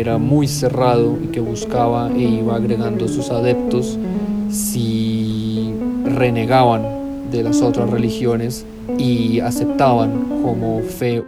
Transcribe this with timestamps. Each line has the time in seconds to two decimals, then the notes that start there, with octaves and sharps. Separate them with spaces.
0.11 D3
0.83 C#3
0.98 D3
1.14 E3
1.30 E3
1.46 G#3
1.62 A3
1.77 C#4
1.93 C#4
2.09 B3
2.25 A3
2.48 G#3
2.73 A3
2.84 G#3
2.96 F#3
3.08 D3
3.19 C#4
3.36 C#4
3.52 B3
3.68 A3
4.04 F#3
4.15 G#3
5.57 A3
5.81 B3
6.05 C#4
6.51 C#4
6.68 C#4
6.84 C#4
7.46 D4
7.63 C#4
7.78 G#3
7.94 A3
8.89 B3
9.56 D4
9.69 C#4
9.84 B3
9.99 C#4
10.15 B3
10.31 D4
10.47 F#3
10.62 E3
10.78 F#3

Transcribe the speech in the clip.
era muy cerrado y que buscaba e iba agregando a sus adeptos si renegaban de las otras religiones y aceptaban como fe